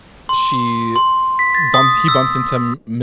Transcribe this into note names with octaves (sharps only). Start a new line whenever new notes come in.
C6
C6
B6
A6
D#6
E6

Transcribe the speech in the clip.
she bumps. He bumps into M-